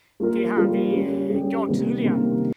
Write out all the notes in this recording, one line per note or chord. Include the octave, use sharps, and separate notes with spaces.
G3 A#3 F4 A#4
G3 A#3 F4 A#4
G3 C#4 G4
G3 C#4 G4
C3 D#3 G3 A#3
C3 D#3 G3 A#3